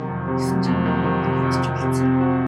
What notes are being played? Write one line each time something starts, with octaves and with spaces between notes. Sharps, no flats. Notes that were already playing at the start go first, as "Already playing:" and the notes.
Already playing: C3 D#3 F#3
F2
C3
F#3
F2
D#3
D#3
C3
F2
F2
C3
C4
F#4